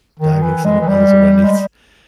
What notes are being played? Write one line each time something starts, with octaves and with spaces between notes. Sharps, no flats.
D#3
E3
G#3
E3
G3
G#3